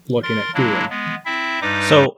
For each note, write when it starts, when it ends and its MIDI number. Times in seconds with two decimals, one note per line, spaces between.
0.23 0.51 70
0.23 0.51 84
0.23 0.51 93
0.54 0.85 54
0.54 0.85 56
0.54 0.85 58
0.54 0.85 62
0.54 0.85 64
0.90 1.15 56
0.90 1.15 59
1.25 1.59 60
1.25 1.59 64
1.25 1.59 76
1.61 2.04 43
1.61 2.04 55
1.61 2.04 63
1.61 2.04 71
1.61 2.04 75
1.61 2.04 86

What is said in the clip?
looking at doing. So